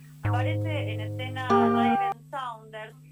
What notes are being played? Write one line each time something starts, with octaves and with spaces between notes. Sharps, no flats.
G#2
A#3 G4